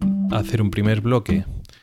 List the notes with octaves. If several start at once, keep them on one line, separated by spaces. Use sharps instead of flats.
G3
E4
C#4
F#2 G3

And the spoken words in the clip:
hacer un primer bloque